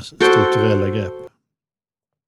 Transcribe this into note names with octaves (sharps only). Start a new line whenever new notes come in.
F#4 A4 C5 G5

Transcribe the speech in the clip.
strukturella grepp.